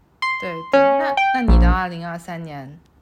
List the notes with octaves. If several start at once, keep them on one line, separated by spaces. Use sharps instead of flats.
C6
C#4
G5
A#1